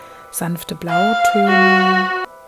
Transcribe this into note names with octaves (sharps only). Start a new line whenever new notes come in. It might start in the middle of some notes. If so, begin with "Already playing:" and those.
F5
F#4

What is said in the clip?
sanfte Blautöne,